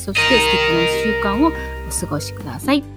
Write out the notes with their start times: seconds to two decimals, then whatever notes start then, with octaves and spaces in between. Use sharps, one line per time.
0.17 A#4 D#5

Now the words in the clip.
そして素敵な一週間をお過ごしください。